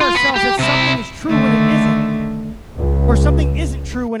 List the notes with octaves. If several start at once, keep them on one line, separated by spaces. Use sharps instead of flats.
F4
B3 B5
G4
C3 E4
D3 D#3 A3
C#2